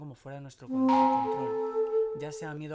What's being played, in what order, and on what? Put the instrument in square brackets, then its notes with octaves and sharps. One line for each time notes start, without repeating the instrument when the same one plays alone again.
[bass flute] C4
[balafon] G#5 A#5
[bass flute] A4